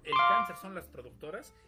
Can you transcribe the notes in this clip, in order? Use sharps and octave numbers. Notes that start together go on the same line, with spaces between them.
F5 C6 D6